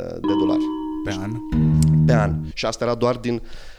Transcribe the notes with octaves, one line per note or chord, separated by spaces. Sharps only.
D#4 A#5
D#2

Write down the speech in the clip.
de dolari. Pe deci, an? Pe an. Și asta era doar din,